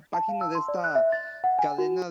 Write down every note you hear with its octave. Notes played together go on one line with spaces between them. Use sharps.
A5
F5
E6
C6
D5
F#6
E5
A6
F#5
G#5
F#4